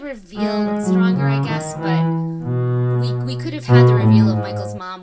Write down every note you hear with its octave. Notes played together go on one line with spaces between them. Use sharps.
G#3
F#3
C#3
D#3
E3
B2
B2
A2
G#2